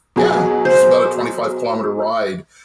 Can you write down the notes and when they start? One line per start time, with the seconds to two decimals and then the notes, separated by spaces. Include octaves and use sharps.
0.16 B2 F#3 G#4
0.65 C5